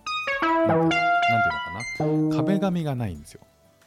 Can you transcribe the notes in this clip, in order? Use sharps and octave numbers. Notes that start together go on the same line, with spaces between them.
D#6
C#5
E4
E3
F5
F5
B5
C7
D#3